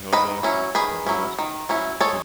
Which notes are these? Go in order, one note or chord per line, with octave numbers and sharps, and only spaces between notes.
D#3 B4 D#5
F#3 C#4 E4
D#3 G#4 B4
F#3 C#4 E4
D#3
F#3 C#4 E4
G#3 A4 C#5